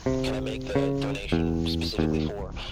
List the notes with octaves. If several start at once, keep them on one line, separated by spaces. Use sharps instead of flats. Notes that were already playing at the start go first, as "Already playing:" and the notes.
C3
C#3
E2
D#2